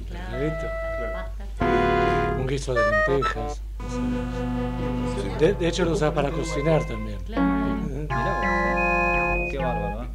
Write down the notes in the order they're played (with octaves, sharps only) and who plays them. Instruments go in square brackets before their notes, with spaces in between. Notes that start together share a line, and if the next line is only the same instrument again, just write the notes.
[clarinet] E5
[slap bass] D1 B3 [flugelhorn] F4 [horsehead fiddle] F#4 B4 [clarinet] G#4
[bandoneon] D5
D#5
F3
E6
D3
[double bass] B2 F3 [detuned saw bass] B3
[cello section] C5
[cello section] F#3 A3 [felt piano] C#4
[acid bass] C3 [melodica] F4 G#5
[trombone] F3 [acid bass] G3 [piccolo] B6
[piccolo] D#7
[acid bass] F#1
[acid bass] E3 [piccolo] G#5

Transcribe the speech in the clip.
Claro, Claro. pastas. Este, Un guiso de lentejas, no sabes. De, de hecho lo usas para cocinar también. Claro. Mirá vos, eh. Qué bárbaro, eh.